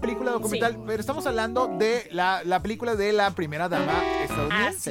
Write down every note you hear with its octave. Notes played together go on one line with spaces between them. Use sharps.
A3 G4 G#4 A#5 D#6
C2 A#2 A3
F#4
C#4 D#4 F#4 E5 F5
F#3 C#4 D4
E4 F#4 G4
A#1 A2 D#6